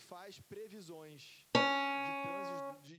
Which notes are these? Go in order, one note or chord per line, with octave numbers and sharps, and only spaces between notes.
C#4